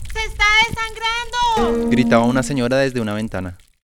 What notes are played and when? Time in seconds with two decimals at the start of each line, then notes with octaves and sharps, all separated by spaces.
1.57 D#2 A#3